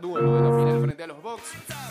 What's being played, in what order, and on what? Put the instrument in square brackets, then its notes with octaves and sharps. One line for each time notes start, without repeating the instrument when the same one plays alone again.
[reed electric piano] C#3 F4 E6 [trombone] A#3